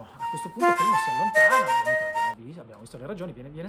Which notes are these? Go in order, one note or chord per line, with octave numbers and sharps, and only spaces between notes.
A#5
F4
C6
A5
D#5
C5
A#5
D#5
A#5